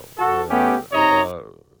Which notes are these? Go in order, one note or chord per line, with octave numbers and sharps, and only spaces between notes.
F#4 A4
A3 B3 C#4 G4
C3 D#4 C#5 D#5 A#5